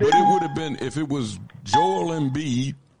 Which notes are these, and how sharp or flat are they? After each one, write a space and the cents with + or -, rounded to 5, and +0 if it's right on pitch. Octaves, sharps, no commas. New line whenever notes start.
G#5 -30
G#5 +40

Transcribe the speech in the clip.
But it would have been, if it was Joel Embiid